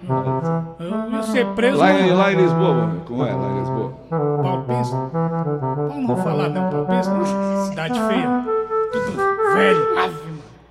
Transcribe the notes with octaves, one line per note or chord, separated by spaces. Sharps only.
C3
C3
E3
A3
A3
A3
G3
G3
F#3
G3
F#3
E3
F#3
E3
D3
C3
E3
D3
D3
C3
B2
C3
E3
E3
D3
C3
D3
B2
F#3
E3
D3
F#3
D3
F#3
G3
B3
A3
C4
B3
A4
A4
B4
G4
A4
G4
A4